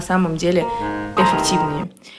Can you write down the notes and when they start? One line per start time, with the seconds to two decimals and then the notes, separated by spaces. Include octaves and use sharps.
0.61 A#3
0.78 G#2
1.17 F3 A3 E4 A#5 D#6
1.32 C3 D#3 C4 B4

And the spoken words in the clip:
самом деле эффективнее.